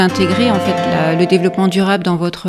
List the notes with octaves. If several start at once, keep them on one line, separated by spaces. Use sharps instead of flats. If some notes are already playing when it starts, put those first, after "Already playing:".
Already playing: E4
G2 C4
F3
F3
A3
F3